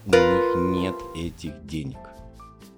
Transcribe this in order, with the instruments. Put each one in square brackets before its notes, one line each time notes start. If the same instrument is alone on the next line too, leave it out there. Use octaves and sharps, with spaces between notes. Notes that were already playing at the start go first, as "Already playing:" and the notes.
[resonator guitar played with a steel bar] F4 A#4 B4